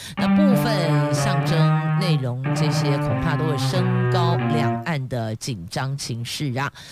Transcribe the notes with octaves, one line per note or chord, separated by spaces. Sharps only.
G3
D3
D3
C#3
D3
D#3
D3
D#3
D3
D#3
D3
C3
B2
A#2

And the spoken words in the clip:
那部分象征内容，这些恐怕都会升高两岸的紧张情势啊。